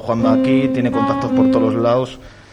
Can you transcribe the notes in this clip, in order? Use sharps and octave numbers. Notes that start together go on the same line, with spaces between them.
C4
C#4
C4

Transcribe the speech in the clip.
jugando aquí, tiene contactos por todos los lados.